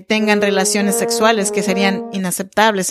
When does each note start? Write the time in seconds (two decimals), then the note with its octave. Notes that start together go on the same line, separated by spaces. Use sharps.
0.18 G#3
0.78 A#3
1.38 G#3
1.67 A#3